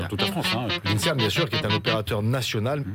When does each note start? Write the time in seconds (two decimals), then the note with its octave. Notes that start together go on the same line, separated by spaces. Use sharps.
0.19 G3
0.44 F#3
0.70 F3
0.86 E3
1.03 E3
1.20 E3
1.37 D3
1.53 D#3
1.70 E3
1.86 E3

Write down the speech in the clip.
Dans toute la France. Hein, L'INSERM, bien sûr, qui est un opérateur national mhm.